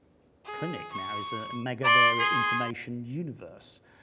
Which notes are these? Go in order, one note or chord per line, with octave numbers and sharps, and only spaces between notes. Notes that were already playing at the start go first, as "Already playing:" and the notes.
G#4
C#6
D5 C6
G#4